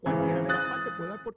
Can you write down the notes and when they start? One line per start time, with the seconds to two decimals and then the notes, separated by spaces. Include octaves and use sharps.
0.06 G#1 C#3 E3
0.49 D#6 F#6 A6